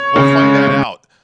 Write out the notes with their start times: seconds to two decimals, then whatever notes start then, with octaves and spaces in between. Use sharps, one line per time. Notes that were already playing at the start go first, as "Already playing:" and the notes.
Already playing: C#5
0.16 C#3
0.42 G#3
0.67 C#3